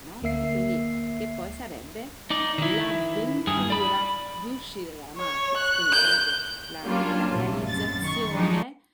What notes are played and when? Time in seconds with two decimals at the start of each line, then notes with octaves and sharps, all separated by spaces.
0.22 D2 A#3 E5 C7
2.30 D#4 D5
2.58 D#3 E4
3.47 G2 G#4
3.70 D5 B5
5.18 C#5
5.57 F#6
5.91 G6
6.84 F#3 G3 A#3 C#4 D4 F4
7.33 A#1 A2 C3
7.67 F#2 A6
8.01 D#3 C#6
8.32 F3 F#3 G#3 D4 D#4